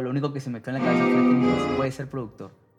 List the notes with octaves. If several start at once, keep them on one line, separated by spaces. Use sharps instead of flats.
F3 B3 D#4 G4
F2 D3 G#4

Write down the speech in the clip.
Lo único que se me quedó en la cabeza fue, tienes que, puedes ser productor.